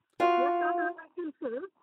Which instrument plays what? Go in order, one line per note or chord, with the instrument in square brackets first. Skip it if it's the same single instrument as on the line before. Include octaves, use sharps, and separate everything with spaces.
[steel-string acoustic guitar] F4 F#4 F5